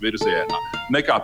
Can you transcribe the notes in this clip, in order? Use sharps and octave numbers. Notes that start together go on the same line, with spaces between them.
A4
A#5
F5